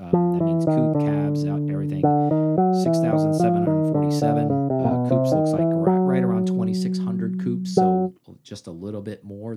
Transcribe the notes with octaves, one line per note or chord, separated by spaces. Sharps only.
F3
E3
D#3
D3
D3
D#3
F#3
E3
D#3
F3
D#3
D3
D3
C#3
C3
A#2
B2
C3
D#3
E3
F#3
F#3